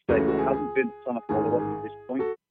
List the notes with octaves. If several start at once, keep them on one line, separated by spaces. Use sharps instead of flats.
C#2 C#3 E3 A3 F#4 A4
F#4
G#4
G#4
A1 G#2 D#3 G#4
G#4
F#4 A4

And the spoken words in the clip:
States, there hasn't been a ton of follow-up at this point,